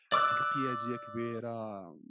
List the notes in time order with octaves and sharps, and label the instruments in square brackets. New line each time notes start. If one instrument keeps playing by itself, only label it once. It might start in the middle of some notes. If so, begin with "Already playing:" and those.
[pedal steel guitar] D5 D6 E6 F#6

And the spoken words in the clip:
واحد القيادية كبيرة